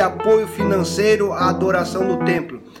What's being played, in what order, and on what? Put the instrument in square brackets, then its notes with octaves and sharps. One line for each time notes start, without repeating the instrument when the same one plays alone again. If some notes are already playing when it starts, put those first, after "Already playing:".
Already playing: [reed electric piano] F2 E3 F4 G#4 A4
A4
F2 E3 B4
F2 E3 C4
B3
A3
B3
E3 B3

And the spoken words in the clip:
apoio financeiro à adoração no templo.